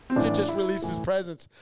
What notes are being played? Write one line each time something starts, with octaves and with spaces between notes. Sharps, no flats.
C4
A1 A2 E3 D4
E4
A2 E3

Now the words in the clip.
to just release his presence?